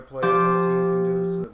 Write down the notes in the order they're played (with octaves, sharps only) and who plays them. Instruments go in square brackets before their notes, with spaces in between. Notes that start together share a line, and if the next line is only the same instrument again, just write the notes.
[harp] F3 G4 D6 G6